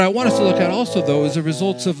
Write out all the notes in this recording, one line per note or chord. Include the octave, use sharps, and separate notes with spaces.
A2 E3 C4 E4
A2 E3
B2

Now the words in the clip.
I want us to look at also, though, is the results of